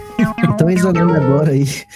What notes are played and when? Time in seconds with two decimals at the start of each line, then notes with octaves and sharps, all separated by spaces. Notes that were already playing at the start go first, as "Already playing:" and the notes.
Already playing: G#4
0.19 A3
0.38 A#3
0.50 G#3
0.57 A3
0.76 G#3
0.95 F3 A4
1.07 F#3 A#4
1.20 F3 A4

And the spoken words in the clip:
Então Izanami agora aí